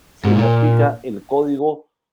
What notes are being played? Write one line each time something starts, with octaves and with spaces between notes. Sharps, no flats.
G#2
A#2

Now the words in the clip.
se le aplica el Código